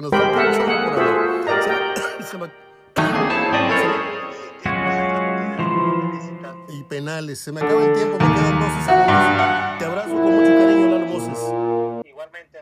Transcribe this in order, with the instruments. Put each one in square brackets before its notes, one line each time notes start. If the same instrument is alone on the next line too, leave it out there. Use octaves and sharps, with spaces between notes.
[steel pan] G#3 G4 A#4 C5 G5 B5
A4 A#4 E5 F#5
A#3 G#4 F#5
F4 F#4 G#4 A4 C5 E5
G4 A#4 D5 D#5 A#5
G5
[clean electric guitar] D#3 E3 F#3 A3 D#4
A#3 C4 D4 G#4
E4 C5 C#5 A5
G#2 F#3 C4 C#4 D5 D#5
E4 A4 A#4 C5 C#5
G#4
[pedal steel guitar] F#3 G#3 C#4 F4 F#4
E3 F3 C6
[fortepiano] D3
D#2
F#4
G2
F#5
[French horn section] F#2 A#2 F3 E4
A#2